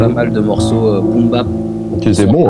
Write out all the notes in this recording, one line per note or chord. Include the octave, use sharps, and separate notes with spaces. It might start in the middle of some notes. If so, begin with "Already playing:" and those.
Already playing: B1 A2 E3
A2 E3
A1
A2 F3
A1
A2 F3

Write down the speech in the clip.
pas mal de morceaux boom bap Qui hein.